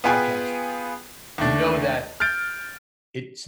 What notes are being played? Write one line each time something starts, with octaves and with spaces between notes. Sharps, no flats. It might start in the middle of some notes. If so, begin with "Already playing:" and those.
B3 F4 G#4 B4 G5 G#5
D#2 A3 D4
F6 G6 A6 D7